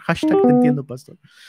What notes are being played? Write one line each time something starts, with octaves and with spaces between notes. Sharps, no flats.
D#4
G4
B3